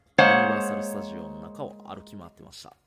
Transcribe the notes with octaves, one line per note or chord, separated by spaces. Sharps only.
G#3 A#3 C5 C#5 F#5